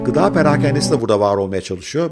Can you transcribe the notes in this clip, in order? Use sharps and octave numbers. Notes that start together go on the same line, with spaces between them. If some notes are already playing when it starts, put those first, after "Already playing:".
Already playing: B2 A3 C#4
B2 G3 C#4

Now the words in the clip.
Gıda perakendesi de burada var olmaya çalışıyor.